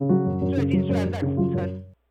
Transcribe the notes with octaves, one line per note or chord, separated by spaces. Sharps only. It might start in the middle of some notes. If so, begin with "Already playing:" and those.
Already playing: C#3
F#3 F#4
F#2
F#2
C#3
F#3
F#2
F#2
C#3
F#3 F4
F#2